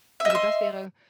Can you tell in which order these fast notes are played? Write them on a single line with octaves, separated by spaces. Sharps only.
E5 D#5 E6 C6